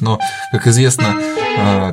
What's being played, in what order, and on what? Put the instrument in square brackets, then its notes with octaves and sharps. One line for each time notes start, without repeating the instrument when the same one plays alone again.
[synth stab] G5
D#4 E6 C7
[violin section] B3 G#4 [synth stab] A4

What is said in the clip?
но, как известно, а,